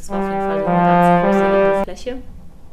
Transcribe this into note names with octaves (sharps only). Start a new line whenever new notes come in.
G3
F3
G3